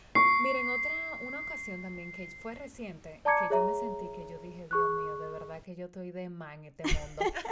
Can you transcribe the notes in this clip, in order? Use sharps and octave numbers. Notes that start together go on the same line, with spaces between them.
C#6 C7
D5 A5 A#5 D6 G#6 C#7
G#4 C#5 E5 A#5
G#4 C#6 F#6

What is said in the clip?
Miren, otra, una ocasión también que fue reciente, que yo me sentí que yo dije, Dios mío, de verdad que yo estoy de más en este mundo.